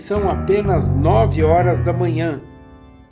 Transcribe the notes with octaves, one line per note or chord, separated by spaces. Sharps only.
D#2
F#1
F2
B2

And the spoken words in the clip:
são apenas nove horas da manhã.